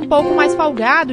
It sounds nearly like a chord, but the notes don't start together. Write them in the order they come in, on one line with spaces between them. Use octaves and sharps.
F4 G5 C5 F#4